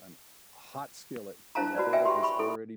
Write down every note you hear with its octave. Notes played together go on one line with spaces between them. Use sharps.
D4 E4 C5 F5 A5 A#5
F#4 B4 C5 D5
B4 E5 G5 G#5
G4 B5 C6
B5 C#6
E4 A4